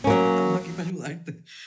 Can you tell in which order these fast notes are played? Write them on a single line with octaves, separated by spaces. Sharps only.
C#4 A#3 F#3